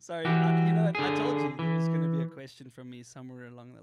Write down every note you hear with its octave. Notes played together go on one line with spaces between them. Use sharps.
E3 F#4 G4
D3 G#4
E3